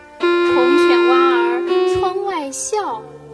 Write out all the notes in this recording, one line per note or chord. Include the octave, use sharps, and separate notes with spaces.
F4
F#4